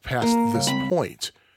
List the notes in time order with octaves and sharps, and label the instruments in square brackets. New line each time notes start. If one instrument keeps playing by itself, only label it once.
[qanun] A#3
[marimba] C#3 G3 F5
[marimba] G3 G#3 C4 [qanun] B5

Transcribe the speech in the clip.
past this point.